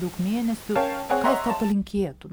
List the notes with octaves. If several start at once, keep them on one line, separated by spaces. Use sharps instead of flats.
C#4 A#4 C#5 F5 G5 A5
C4 G#4 C#5 F#5
C#5 D#5 E5 F#5 A#5 C6
A5